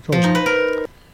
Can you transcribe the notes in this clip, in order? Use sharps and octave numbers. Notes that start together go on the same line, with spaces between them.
F3
D#4
B4
A#4